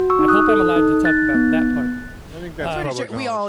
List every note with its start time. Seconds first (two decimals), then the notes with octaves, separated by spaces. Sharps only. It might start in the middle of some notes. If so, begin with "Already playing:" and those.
Already playing: F#4
0.10 C#6 E6
0.19 D#4
0.28 D#6 F#6
0.48 A4
0.76 D#4
1.05 D#4 F#6 A6
1.35 B3